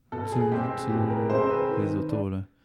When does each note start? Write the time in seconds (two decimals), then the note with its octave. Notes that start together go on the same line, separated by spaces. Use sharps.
0.12 B2 A4
0.32 G#4
0.51 G#3 C4 G4
0.90 B2 G4
1.10 A#4
1.30 G#3 C4 C5
1.50 B4
1.69 D#3
2.09 D4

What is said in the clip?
tu... tu... Les autos, là.